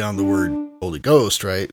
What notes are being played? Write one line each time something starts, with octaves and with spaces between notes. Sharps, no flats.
D4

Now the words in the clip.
on the word Holy Ghost, right?